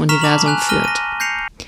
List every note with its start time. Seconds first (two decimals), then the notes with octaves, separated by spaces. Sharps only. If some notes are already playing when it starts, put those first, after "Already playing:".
0.09 A#5 C#6 F6 B6 E7 F7
0.21 A5 D6 F7 F#7
0.46 G#5 F#6 F7
0.69 F6 A#6 D#7 G7
0.84 A#6 D#7
1.20 G6 A#6 C7 C#7 F7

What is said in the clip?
Universum führt.